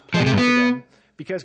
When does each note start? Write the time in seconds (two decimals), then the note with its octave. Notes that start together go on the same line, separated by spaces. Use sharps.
0.14 F3
0.20 B2
0.26 C3
0.32 G2
0.38 B3